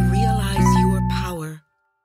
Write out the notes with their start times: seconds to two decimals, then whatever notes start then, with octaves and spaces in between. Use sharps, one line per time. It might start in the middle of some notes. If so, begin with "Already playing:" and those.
Already playing: B1 B2 F#3 G5
0.56 B1 B2 F#3 A5
0.66 B5
0.76 A5